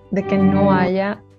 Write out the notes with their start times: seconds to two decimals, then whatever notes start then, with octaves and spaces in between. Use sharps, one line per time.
0.21 F#2 D3 G3 G4